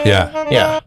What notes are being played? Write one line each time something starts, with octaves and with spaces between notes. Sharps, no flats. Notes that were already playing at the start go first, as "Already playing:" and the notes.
Already playing: D4
D#4
D4
D#4